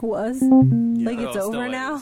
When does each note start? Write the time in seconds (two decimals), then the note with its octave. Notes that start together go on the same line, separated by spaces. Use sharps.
0.42 C4
0.52 C4
0.62 C3
0.72 A#3